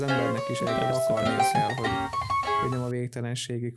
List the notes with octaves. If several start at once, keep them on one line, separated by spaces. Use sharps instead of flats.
C#4 F4 G#4 C5
C#5
C4 G4 E5
E5
C4 G4 F5
G5
G#5
A#5
C6
A#3 C#4 G4 A#5
C#6
C6
C#6
C#4 E4 G#4 C#6
E6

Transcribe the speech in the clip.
embernek is érted, persze, akarnia persze. kell, hogy, hogy nem a végtelenségig